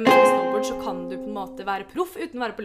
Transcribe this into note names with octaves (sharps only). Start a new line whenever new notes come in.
C4 G#4 C5